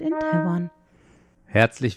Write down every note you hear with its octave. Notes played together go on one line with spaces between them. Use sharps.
D#4